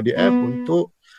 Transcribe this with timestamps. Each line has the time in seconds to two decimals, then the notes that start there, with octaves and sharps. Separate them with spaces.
0.16 B3